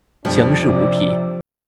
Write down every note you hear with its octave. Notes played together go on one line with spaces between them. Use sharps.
F2 B2 F3 G3 D4
C3 D4 D5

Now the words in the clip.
强势无匹，